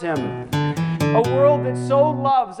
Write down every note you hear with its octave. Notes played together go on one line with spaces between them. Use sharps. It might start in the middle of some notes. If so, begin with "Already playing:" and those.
B2
D3
E3
D3
B2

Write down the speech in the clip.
Him. A world that so loves